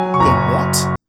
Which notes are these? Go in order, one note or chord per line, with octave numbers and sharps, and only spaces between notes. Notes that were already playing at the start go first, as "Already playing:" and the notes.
Already playing: F#3 G#5
C#6
F#1 A#5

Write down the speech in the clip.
The what